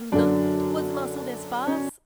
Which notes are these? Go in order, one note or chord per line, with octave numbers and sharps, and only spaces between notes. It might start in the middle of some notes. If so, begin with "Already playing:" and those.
F#2 D3 F#3 D4
C#4